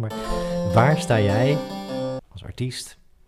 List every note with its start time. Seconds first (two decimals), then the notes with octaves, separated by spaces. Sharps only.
0.10 A2 A4
0.24 F4
0.30 F3
0.50 F3
0.70 F3
0.91 G3
1.10 C3
1.29 C3 D4
1.50 G3
1.70 G3
1.89 C3